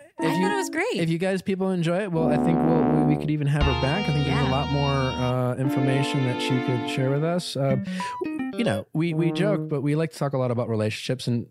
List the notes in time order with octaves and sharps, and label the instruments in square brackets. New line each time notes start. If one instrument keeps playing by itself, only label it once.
[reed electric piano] C#4 E4 [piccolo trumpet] A#5
[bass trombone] D2 [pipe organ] B3
[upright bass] D#2 [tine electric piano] F4 G#4 A5 [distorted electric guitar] A#4
[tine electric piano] B3
[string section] B3 F4 A4 [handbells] D4
[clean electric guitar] G3
F#3
B5
D#4
C4
G3
C#5
[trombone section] D#3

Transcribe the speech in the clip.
If I you, thought it was great. If you guys people enjoy it, well, I think we'll, we we could even have her back. I think there's a lot more uh, information that she could share with us. Uh, you know, we we joke, but we like to talk a lot about relationships, and